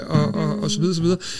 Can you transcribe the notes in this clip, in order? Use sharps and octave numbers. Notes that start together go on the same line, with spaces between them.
A2 D3 G3 A3
G#3
A#1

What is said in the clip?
og, og, og så videre, så videre.